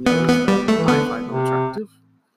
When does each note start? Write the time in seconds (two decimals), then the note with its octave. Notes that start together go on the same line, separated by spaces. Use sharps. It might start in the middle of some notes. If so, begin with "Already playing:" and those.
0.06 E3 B3
0.28 B3
0.48 G3
0.68 A3
0.78 E3
0.88 D3 B3
1.29 C3